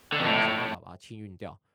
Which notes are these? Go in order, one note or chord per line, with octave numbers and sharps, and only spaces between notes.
D3
F2
A2